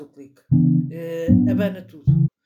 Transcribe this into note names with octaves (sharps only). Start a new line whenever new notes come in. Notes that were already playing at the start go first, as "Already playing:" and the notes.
C#3 E3 B3 D4
A2 F#3 B3 D4
C#3 E3